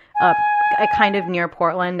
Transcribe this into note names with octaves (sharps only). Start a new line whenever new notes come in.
G#5